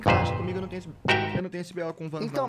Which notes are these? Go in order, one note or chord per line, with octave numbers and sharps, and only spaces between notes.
G1 F2 A#2 B4 C5
G#2 F#4 G4 A#4 E5 G5